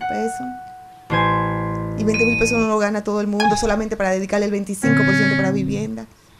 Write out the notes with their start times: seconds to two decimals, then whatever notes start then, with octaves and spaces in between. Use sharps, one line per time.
0.01 F#5
1.10 A1 C5 G#5
2.14 D#7
3.40 G#5
4.83 A#2 D3 F#3 C4 C#4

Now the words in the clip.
pesos. Y 20 mil pesos no lo gana todo el mundo solamente para dedicarle el 25% para vivienda.